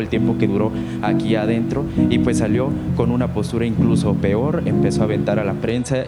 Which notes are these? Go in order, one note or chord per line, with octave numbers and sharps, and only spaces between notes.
B2 G3 B3 E4
C#3 F#3 A#3 C#4 E4
G2 D3 F#3 B3 D#4
E2 C3 F3
F2 C#3 F3 A3 C#4
C3 D#3 G#3 C#4 F4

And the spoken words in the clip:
el tiempo que duró aquí adentro y pues salió con una postura incluso peor, empezó a aventar a la prensa